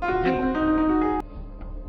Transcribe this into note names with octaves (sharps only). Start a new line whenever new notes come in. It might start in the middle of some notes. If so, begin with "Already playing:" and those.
F4
F#4
C4
C4
D#4
D#4
D#4
F#4
G#4